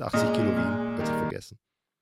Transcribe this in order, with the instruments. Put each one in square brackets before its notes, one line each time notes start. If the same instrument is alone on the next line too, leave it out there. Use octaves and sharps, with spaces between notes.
[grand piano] A#2 G#3 D#5
A#2 G#3
D#3 G3 A#3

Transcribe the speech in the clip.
80 Kilo wiegen, kannst du vergessen.